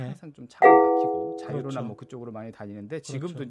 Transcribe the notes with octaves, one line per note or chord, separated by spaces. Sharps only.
E4 G#4 B4 F5 F#5